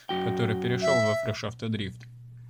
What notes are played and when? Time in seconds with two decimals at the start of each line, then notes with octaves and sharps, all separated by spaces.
0.09 F#2 F#4 G5
0.82 E5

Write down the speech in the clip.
который перешел во Fresh Auto Drift.